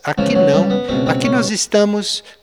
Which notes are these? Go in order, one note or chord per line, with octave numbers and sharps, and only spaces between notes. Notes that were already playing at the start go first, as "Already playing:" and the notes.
C#2 C#3 E3 F3
F#3
G3
B3
C#2 B2 C4
C4
C#4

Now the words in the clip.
Aqui não. Aqui nós estamos